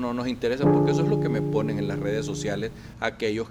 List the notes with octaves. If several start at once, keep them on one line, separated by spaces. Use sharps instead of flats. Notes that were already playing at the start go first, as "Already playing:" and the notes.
D3 F3 D4 G#4